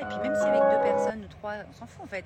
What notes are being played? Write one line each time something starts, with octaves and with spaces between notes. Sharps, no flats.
G#2 F#5
D#5
F#3 C#4 C#5
C#5
G#2 B4